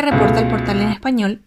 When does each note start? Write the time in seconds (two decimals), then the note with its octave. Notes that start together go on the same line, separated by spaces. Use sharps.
0.11 C#2 B2 A3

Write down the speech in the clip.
reporta el portal en español